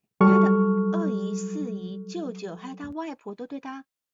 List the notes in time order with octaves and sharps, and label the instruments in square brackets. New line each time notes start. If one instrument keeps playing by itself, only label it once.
[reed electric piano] F#3 G3 A4 C#6 F6